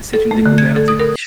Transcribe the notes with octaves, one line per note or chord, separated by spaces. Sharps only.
A4
A3
D3
G#6
A4
D#6
A#4